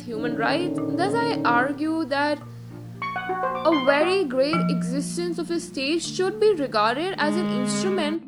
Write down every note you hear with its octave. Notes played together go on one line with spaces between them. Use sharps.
D3 D#3 C#4 D#4
C#6
F#5
F#4
C5
D6
C6
D#5
F#4
F3
G#3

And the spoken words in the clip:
human rights. Thus, I argue that a very great existence of a state should be regarded as an instrument